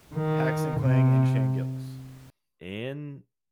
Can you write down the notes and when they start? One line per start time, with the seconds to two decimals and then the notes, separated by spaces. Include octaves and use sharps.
0.15 D#3
0.79 C3